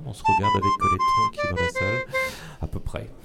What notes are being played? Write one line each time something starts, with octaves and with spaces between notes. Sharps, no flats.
A5
B5
C6
D6
C6
D5
B4
C5
C5